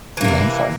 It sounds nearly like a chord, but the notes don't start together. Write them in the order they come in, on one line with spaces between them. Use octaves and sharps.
E3 A#3 C3 E4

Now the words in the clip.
die mhm. mir einfallen.